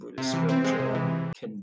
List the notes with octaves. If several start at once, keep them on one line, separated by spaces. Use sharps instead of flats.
C3
E3
C4
G#3
C3
E3